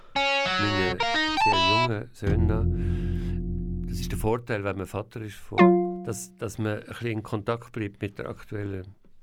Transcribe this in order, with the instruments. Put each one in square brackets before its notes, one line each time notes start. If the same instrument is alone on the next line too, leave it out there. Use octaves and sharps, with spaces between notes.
[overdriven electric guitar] C#4
F#3
A#4 F5
D#4
G5 A5
E4
[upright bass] E1 F2
[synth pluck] F#3 F4 F5